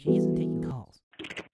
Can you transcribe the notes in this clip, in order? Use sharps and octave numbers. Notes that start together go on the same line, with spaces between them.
E3 G3 B3 F#4 A4